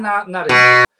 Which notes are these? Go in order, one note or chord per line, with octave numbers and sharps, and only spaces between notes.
B2